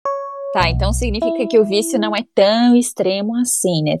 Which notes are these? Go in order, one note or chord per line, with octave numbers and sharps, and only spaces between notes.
C#5
B1
E4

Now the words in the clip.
Tá, então significa que o vício não é tão extremo assim, né?